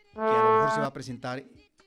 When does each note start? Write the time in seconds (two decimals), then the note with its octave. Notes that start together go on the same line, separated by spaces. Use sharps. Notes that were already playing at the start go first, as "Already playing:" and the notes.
0.18 A3